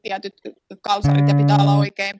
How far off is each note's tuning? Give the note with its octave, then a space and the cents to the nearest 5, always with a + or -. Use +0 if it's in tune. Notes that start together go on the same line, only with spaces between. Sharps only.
D3 -45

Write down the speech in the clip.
tietyt kalsarit ja pitää olla oikein